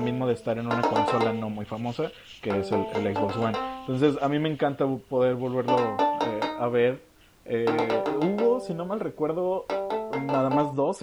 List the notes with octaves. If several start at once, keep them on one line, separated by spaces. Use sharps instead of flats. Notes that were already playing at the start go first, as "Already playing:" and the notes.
Already playing: A3
F4
D#4
D4
C4
A#3
G3
A3
A#3
D4
C4
A#3
C4
D4
C4
D4
D#4
D#4
D#3
F3
G3
D#3
F3
G3
G3
A3
A#3
D4
C4
D4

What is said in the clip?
mismo de estar en una consola no muy famosa, que es el, el Xbox One. Entonces, a mí me encanta poder volverlo eh, a ver. Eh, hubo, si no mal recuerdo, nada más dos